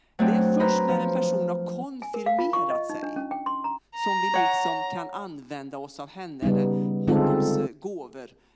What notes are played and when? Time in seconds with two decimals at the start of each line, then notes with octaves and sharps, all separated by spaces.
0.19 F#3 A3 C4 D4
0.60 B4 C5 A#5 B5
0.88 F3
2.02 G#5
2.14 A#4
2.26 F5
2.39 F4
2.53 C#6
2.70 D#5
2.90 D#4
3.03 D4
3.16 C#4
3.31 G5
3.46 C6
3.64 A#5
3.97 A#5
4.34 C#5 F#5
6.42 C#3 G3 B3 D#4
7.07 D3 G#3 C4 D#4 F4 A4